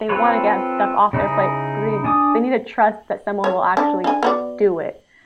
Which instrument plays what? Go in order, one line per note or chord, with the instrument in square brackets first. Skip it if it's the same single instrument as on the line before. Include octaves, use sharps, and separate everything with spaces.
[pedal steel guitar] C4 F4 A4 B4 C#5
C#3 D#4 E4 G#4
D4 G#5 D#6
[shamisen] C#5
D4
D4 G#5
B3 F#4 D5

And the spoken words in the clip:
They want to get stuff off their plate. They, they need to trust that someone will actually do it.